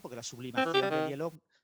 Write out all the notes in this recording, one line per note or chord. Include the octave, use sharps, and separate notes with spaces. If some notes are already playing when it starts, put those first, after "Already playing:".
C4
E3
G4
G3
D#3